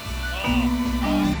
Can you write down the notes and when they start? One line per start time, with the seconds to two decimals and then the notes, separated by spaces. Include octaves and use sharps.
0.23 F#6
0.44 B2 A#3 B3
1.03 G3 D4 D#5